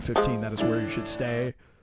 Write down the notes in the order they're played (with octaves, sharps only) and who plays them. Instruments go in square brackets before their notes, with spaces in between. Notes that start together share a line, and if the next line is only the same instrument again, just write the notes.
[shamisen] F3 G#3
[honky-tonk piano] A2 E3 D4